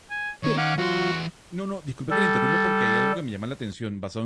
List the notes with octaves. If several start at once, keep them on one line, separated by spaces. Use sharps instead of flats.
G#5
D#3 C#5
C#4 F5 F#5 D6
E2 F#3 F4 F#4 C6
G3 A4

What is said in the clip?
Sí. No, no, disculpe que le interrumpe porque hay algo que me llama la atención, basado